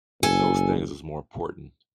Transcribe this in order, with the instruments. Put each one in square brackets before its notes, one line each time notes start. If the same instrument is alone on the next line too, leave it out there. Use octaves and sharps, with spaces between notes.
[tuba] F#1 [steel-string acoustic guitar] A4 G#5